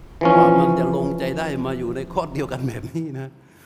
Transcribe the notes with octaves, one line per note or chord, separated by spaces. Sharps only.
E3 F3 C#4